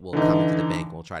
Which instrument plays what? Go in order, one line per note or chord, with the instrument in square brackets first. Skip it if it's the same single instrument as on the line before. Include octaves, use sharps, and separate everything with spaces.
[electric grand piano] D3 E3 D#4